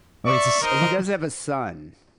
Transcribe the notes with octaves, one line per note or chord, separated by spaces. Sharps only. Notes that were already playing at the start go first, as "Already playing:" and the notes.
D5 E5 C#6
D#4 A#4 C5 D#5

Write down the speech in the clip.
Oh, he's a son. He does have a son.